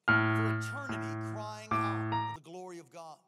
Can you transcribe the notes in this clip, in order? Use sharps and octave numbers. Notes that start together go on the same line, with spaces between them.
A2 F6
A2
A2 D6
A#5